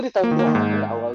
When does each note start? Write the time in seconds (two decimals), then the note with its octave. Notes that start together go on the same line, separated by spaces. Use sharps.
0.23 A#3
0.31 D#3
0.39 A#3
0.47 D#3
0.55 G#2